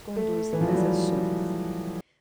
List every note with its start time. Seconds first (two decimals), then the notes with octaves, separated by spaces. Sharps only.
0.16 A3
0.53 E3
0.61 F3
0.67 F#3
0.74 G3